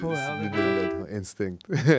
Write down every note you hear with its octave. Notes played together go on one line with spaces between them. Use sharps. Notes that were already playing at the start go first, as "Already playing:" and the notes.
G5
E4 G4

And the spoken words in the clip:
Dus die doen dat. dat gewoon instinct.